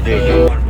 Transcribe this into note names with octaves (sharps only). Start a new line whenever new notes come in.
B2
B3 E4 G4